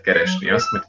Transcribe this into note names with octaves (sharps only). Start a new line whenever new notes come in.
B4
F#3
A#4
E6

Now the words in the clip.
keresni azt, mert